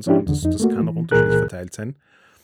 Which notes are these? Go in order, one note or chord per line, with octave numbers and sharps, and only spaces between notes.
F3 C#4 D4 E4 G4
E2 D3
F2 D#4
A3 A#3 F#4
E3
C#2 A#2 E3 G#4 A#4 F#6